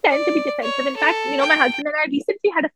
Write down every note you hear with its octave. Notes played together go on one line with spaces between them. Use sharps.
D5
C#5
A4
G5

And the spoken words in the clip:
tend to be defensive in fact you know my husband and i recently had a